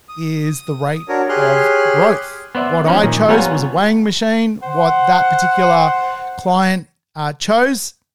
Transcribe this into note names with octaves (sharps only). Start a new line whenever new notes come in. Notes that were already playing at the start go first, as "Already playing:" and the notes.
D#6
D4 F#4 A#4 C#5
G4 G#4 C#5 C6 F6 F#6
B3 C5 D5 E5
F3 C#4 D#4
A#2 D#3
G3 B3 F4 C#5 G#5 A#5
C5 F#5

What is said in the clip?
is the rate of growth. What i chose was a weighing machine what that particular client uh, chose